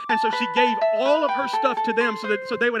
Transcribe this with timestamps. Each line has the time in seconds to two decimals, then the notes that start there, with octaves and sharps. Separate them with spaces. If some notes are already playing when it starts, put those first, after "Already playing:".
Already playing: D6
0.09 A5
0.33 B4
0.57 A5
0.81 E5
1.06 B4
1.29 G5
1.53 A4
1.77 A4
2.01 C6
2.24 C5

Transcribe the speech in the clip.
And so she gave all of her stuff to them so that so they would